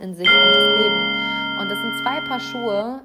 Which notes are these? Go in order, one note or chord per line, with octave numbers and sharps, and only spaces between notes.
G#2 C#3 A#3 F6 C7 G7